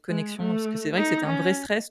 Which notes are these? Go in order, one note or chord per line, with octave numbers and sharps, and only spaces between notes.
G#3
A3
D#4
C#4